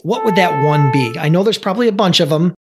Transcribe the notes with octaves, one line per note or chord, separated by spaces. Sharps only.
A4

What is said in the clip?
What would that one be? I know there's probably a bunch of them,